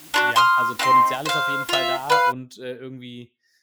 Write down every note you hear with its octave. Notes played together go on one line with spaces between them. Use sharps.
D4 F4 F#4
C6 D#6 F6
C4 D#4 F#5 C6
C5 F5
F4 E5
B4 F5